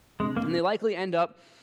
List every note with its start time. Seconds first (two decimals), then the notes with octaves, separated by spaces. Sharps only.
0.20 C3 G3 G#3 D4
0.36 A#3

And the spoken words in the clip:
And they likely end up